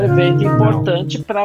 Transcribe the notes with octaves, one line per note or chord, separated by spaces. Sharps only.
C#3 F4
D#3
C#3
D#3 D#4